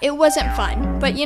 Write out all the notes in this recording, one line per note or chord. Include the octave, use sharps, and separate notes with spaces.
G5
A#1
F#3 C#4